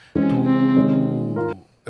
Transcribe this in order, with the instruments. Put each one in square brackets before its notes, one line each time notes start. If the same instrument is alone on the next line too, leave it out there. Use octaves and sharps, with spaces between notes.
[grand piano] E3 G#3 C4 F4 [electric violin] C#4
[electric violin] C4
[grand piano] D#3 G#3 C#4
F4 A#4